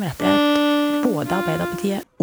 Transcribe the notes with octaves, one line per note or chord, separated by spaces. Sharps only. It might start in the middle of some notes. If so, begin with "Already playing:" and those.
D4
F4